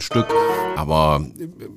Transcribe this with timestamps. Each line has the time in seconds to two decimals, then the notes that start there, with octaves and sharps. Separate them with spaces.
0.11 A3 D#5
0.29 A2 A#4
0.49 F#3